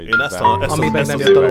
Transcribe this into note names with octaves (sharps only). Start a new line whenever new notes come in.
F6
G2
A3
G4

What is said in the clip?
így Én ezt a- ezt az- Amiben ezt nem jött a években.